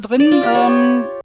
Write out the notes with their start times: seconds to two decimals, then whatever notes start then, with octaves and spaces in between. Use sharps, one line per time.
0.20 D5
0.31 F4
0.43 G4
0.55 C#5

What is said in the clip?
drin. Ähm,